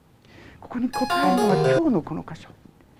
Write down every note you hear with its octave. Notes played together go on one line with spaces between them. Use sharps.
G#5
F4
F#3
G#4
D#2
C3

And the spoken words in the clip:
ここに答えるのが今日のこの箇所。